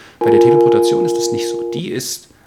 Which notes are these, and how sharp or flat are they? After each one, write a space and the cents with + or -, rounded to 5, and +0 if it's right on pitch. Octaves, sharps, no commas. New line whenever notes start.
F4 +0 A#4 +0 G#5 +10